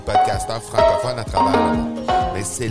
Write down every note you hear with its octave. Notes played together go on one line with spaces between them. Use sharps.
F#5
D#5 E5 A#5
C4 A#5
A#3 D#4 A#4
F3 F#4